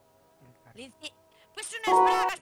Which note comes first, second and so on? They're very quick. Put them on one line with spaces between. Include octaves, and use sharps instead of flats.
F#4 A#5 B4